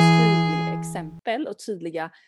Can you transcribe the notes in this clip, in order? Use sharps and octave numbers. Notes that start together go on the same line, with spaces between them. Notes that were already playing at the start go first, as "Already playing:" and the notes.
Already playing: E3 G#4